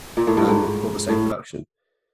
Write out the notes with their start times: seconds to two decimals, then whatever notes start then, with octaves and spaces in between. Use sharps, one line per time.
0.17 A#2
0.27 A2
0.37 G2
0.47 G#2
1.09 A2